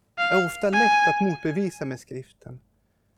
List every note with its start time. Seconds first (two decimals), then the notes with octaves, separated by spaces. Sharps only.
0.18 F5
0.73 G#5